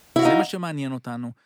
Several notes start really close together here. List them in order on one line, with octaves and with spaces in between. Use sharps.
E4 F#4 F5 D#4